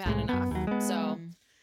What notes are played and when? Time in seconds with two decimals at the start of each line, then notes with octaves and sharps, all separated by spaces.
0.06 C2 A2 G#3
0.29 F#2 B3
0.51 D#2 F#3
0.67 G#3 B3